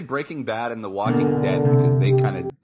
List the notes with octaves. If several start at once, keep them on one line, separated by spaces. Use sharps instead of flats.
B2 D3 A#3
C3
G4